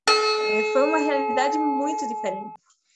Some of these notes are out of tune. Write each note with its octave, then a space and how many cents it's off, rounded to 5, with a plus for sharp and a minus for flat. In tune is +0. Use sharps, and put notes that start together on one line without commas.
A4 -45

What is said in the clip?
é, foi uma realidade muito diferente.